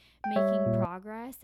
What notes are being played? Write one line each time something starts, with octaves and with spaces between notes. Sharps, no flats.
G5
G3 C#5 E5
A#2